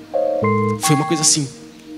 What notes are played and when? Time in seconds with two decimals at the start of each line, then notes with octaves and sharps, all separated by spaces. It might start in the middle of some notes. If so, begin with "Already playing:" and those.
0.14 C5 C#5 D#5 F5
0.42 A2 G#3 A4 A#4 C6 C7
0.83 G5 C#6 G#6 C7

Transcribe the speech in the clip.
Foi uma coisa assim,